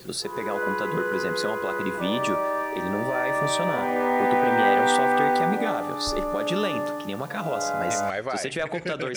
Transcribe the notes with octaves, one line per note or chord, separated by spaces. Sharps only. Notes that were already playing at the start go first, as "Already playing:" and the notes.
F4 G#4 B4
D#4 G4 D5
B3 D#4 G4
D4 G#4 D5
G#3 D4 G#4 B4 F5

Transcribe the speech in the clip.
Se você pegar um computador, por exemplo, se é uma placa de vídeo, ele não vai funcionar. Enquanto o Premiere é um software que é amigável. Ele pode ir lento, que nem uma carroça, mas, mas se você tiver um computador